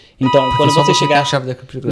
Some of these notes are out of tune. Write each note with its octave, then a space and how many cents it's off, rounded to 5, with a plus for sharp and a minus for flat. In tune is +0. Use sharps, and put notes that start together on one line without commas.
B5 -15 D#6 +0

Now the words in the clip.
Então, Porque quando você você chegar a chave da criptografia.